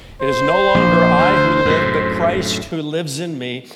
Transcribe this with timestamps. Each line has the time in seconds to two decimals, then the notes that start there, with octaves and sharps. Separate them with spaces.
0.21 C5
0.74 A#1
1.18 D2
1.65 F#2 A2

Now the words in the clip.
It is no longer I who live, but Christ who lives in me.